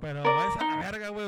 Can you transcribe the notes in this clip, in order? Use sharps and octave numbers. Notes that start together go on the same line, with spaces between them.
A#4 D5
D#4